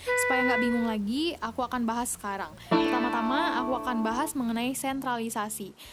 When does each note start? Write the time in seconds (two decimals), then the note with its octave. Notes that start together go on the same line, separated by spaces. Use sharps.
0.07 B4
2.71 A3 D4 E4